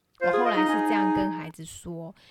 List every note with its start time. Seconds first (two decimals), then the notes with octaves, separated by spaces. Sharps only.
0.21 F4 C5
0.33 G#4
0.45 D#5
0.57 D#4
0.68 D#4 G#4